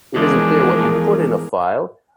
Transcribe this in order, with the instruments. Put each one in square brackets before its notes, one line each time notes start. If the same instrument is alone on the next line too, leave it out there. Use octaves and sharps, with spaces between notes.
[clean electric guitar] E2 G#3 [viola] F3 A3 [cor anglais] D4 [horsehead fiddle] G#4 A#4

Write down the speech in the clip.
it isn't clear what you'd put in a file.